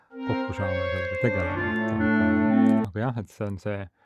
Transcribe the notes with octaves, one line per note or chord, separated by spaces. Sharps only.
C4 A#4
C5 C#5
C#4 D4
A2 A3 F4
D4
C4